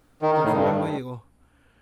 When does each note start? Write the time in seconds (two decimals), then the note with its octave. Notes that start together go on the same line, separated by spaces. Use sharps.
0.22 D#3
0.33 D#3
0.44 A2
0.54 G2